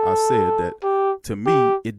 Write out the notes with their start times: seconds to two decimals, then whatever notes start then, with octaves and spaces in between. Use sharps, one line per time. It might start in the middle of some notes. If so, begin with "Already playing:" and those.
Already playing: A4
0.83 G4
1.47 G4